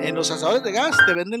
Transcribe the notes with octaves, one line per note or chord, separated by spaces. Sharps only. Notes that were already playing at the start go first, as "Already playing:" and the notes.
Already playing: D3 F3 C4 E4
F6
G6